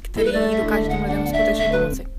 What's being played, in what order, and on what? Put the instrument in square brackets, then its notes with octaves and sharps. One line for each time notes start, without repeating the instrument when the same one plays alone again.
[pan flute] A4
B4
[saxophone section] A3 [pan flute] D5
[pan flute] E5
[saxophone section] D3
[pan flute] E5
[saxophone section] D2 [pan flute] E5
[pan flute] F#5
[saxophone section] D4 [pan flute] F#5
[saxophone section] A3 [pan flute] E5
[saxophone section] D3 [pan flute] E5
[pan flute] B4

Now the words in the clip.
který dokáže těm lidem skutečně pomoci.